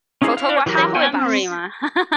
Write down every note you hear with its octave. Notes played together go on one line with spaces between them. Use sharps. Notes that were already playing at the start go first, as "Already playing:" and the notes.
C#4 D#4 E4 G#4 C5
E4 F5
E3 F#3 G4 A#4
B3 E4 C#5 G5 G#5
C4